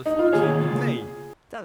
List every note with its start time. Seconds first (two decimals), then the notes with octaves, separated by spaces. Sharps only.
0.06 D#4
0.19 F4
0.33 D#3 A#3 F4 G#4 C#5
0.61 C#3 A#3 F4